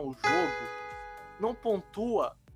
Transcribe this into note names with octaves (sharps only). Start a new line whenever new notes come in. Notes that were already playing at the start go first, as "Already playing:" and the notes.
G#4 B4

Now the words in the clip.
um jogo não pontua